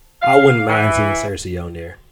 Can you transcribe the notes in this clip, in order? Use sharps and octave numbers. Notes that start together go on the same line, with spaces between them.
F5
E3